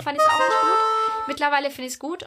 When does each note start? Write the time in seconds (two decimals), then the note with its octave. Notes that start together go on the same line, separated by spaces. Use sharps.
0.18 D#5
0.29 A#5
0.39 C5
0.50 A4